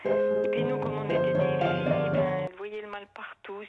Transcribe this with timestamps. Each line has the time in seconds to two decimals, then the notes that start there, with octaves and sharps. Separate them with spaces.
0.05 G#3 C5
0.31 G#3
0.57 D3
0.83 D3
1.09 F3 C5
1.34 D3 C#5
1.61 F3 F5
1.86 D3 D5
2.13 D3 C#5